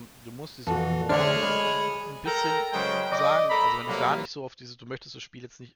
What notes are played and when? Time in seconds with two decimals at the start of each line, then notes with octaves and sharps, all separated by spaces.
0.67 F2 E3 F#4 A4
1.09 D3 A3 D4 G#4 C5 C#5 F6
1.43 G#3 B5
2.26 A4 A#4 G5 A#5
2.72 C#3 F#3 G#3 C5 G5
3.11 D5 D#5
3.50 A4 A#5 B5
3.88 C3 F#3 G3 A#3